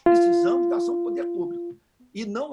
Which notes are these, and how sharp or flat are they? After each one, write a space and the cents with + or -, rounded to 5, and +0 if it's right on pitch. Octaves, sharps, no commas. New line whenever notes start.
F4 -20